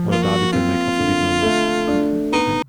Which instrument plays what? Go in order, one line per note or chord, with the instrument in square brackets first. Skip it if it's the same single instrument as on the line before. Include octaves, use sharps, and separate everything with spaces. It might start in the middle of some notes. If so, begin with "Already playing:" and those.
Already playing: [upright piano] F3
[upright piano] A#3 [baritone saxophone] F4
[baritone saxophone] F#4
[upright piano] C4 [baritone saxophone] F4
[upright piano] D3
A3
D4
[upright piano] B3 [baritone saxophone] D#4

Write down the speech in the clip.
Oder David will Make-up verbieten oder sowas. Okay, Ja.